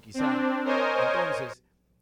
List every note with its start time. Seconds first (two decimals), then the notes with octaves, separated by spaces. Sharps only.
0.14 C4 D4
0.64 A#4 C5 C#5 D#5 G#5